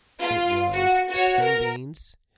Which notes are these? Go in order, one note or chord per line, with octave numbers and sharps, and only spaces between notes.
F4
F#4
F#4 C#5
A#4